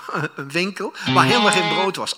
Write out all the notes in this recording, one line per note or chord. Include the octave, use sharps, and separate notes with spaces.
C3 C4
G#4 C6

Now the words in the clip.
een winkel, waar helemaal geen brood was.